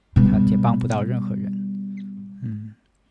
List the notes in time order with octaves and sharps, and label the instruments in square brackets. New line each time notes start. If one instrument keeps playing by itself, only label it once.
[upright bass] B2 G3